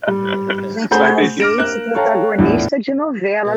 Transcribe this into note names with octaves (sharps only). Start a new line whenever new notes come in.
G3
A3 F#4 G#4 C5 B5 G6
D6 F6 A#6 D7 E7
A#3 F#6
A4 C#5 F5 G5 A5 A#5
A#1 E2 A2